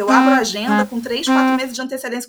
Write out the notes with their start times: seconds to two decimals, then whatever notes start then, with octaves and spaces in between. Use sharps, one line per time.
0.08 C4
0.67 G#3
1.27 C4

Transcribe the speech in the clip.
Eu abro a agenda com três, quatro meses de antecedência.